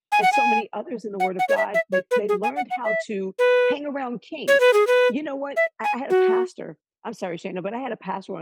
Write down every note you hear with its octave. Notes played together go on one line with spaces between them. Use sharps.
G#5
F#5
G#5
F#5
F#5
C#5
E5
E5
C#5
B4
G#4
G#5
F#5
F#5
E5
B4
C#5
B4
G#4
B4
E5
G#5
F#4